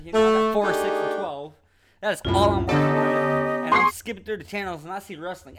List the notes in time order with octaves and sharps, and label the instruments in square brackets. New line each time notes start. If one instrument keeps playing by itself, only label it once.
[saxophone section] A3
A3 D4 D#4 G4 G#4
[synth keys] C2 F#2 A2 [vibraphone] F4 B5
[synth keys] D3 A4 [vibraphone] B3 A#5 [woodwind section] C#4 G4 D#5
[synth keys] G#4 [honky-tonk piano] C6 C#6 C7